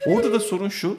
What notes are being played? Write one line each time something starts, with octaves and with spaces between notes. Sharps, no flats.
C#5
E5
A#4
G#4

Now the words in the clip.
Orada da sorun şu.